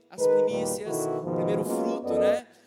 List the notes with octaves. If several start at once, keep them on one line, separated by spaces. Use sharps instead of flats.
D#3 G#3 A#4 B4
E2 A#2 D#3 G3 G4 B4
B2 D#3 E3 E4 F#4 A4
D#2 G#2 B2 D#3 F3
F#3 G#3 A#3 B3 C#4 F4
F#2 B3 A4 D5 D#5